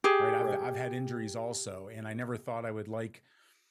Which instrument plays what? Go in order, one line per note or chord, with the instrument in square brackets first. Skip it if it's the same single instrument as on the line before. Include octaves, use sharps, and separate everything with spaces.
[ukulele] G4 G#4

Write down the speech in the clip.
right? I've right. I've had injuries also, and I never thought I would like